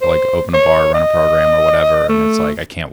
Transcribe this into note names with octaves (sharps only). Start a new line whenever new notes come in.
C5
C#5
D#5
A3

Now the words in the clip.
like open a bar, run a program or whatever and it's like I can't